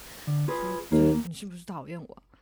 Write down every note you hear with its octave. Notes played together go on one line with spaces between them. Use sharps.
D3
F4 G#4 B4
D#2 A#3